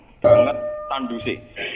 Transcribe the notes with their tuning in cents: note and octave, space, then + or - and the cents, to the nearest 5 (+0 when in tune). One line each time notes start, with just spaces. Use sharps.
D5 +45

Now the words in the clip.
banget tanduse.